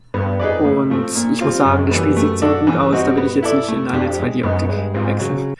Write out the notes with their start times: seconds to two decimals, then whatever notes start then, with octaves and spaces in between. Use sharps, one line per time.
0.14 G2 B3
0.39 F2 D#4 G#4 B4 D5
0.65 A2
0.90 F3 A3 C4
1.15 A#2
1.41 G3 C4 F4
1.65 F#2 C3
1.91 E3 G3 B3
2.17 A3
2.42 D4 F#4 A4 D5
2.67 G2 E3
2.92 G3 C4 D#4 F#4
3.17 B3
3.43 E4 A4 D5
3.68 F#2 A3
3.93 F2 D4 G4
4.19 G#3
4.43 F#2 B3 D#4
4.69 G2 G#3
4.94 G#2 C4 F4
5.19 C#3 F#3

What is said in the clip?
Und ich muss sagen, das Spiel sieht so gut aus, da will ich jetzt nicht in eine 2D-Optik wechseln.